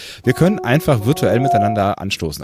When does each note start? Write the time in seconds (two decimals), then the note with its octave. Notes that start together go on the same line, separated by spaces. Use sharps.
0.24 F#4
1.01 F#3
1.35 F5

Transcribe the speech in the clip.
Wir können einfach virtuell miteinander anstoßen.